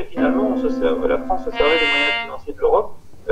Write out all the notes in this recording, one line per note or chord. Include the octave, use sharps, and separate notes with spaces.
B3 C4 E4
A#3